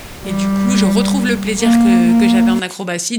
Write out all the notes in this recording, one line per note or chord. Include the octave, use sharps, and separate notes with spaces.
G3
A#3
A#3